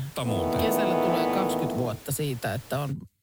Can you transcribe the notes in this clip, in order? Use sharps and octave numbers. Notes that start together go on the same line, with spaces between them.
A#2 D#3 E3 A3 B3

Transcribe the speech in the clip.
Totta muuten. Kesällä tulee 20 vuotta siitä, että on